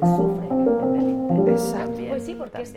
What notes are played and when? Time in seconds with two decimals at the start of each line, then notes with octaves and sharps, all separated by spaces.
0.02 F3
0.18 G3
0.50 C4
0.66 A#3
0.82 C4
0.98 C4
1.29 F3
1.38 G3
1.47 A#3